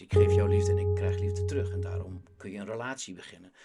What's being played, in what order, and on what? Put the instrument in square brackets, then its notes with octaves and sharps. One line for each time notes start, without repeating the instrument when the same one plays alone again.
[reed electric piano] F#2 G#4